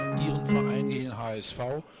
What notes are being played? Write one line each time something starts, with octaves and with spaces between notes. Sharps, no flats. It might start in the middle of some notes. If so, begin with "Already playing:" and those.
Already playing: C#3 D#5
C#2
G#3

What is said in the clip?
ihren Verein, gegen den HSV.